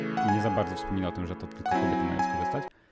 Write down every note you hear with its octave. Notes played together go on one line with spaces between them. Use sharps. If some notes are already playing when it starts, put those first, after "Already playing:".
Already playing: C#3 E3 A3
F#5
G#5
F#5
F#3 C4 E4 G#5
G#5